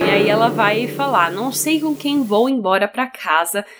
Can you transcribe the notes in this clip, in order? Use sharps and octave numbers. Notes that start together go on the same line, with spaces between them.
D3 D#3 F3 F#3 G#3 C#4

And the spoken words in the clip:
E aí ela vai falar, não não sei com quem vou embora para casa.